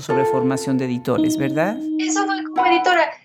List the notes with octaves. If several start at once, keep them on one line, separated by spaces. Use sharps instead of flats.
F4 A4
D#4
E4 F#5 B5